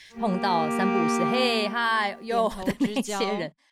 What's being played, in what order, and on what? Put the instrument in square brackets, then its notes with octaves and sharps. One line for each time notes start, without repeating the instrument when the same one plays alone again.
[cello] A#3 G4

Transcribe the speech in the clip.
碰到三不五时嘿嗨哟头 的那些人。